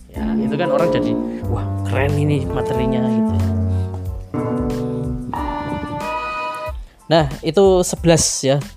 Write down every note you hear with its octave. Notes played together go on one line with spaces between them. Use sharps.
C#2 A3
C#3
D#4 C5 B5
A#1 D4
G2
F2
A3
F#2
B2 D3
D4 A#5
B4 D#5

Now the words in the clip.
Ya itu kan orang jadi wah keren ini materinya gitu ya. nah itu 11 ya.